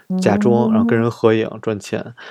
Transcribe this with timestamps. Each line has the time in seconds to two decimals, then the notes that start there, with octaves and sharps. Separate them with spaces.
0.10 F#3
0.33 G#3
0.56 A3
0.80 A#3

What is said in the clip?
假装，然后跟人合影赚钱。